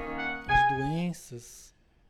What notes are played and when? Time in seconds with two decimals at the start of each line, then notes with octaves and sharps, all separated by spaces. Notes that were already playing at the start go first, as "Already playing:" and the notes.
Already playing: D#3 A#3 C#4
0.18 F#5
0.48 G#5